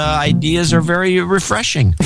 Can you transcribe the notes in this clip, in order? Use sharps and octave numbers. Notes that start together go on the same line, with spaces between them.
C2
A#2 F3 A#3
C2
A#2 F3 A#3